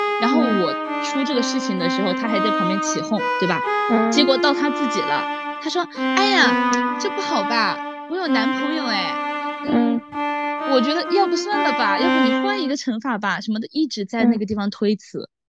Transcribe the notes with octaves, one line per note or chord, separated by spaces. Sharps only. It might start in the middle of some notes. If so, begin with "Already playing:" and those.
Already playing: G#4
D#4
D4
C4
C4
D#4
B4
G#4
F4
D4
C4
B3
D4
C4
D4
D4
D#4
F4
D4
C4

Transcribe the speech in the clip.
然后我出这个事情的时候，他还在旁边起哄，对吧？嗯，结果到他自己了。他说：“哎呀，这不好吧？我有男朋友哎，嗯，我觉得要不算了吧，要不你换一个惩罚吧，什么的，一直在那个地方推辞。